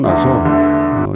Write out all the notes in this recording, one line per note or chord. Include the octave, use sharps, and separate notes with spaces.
E2 D3 A3
D3 A3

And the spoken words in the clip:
나서 어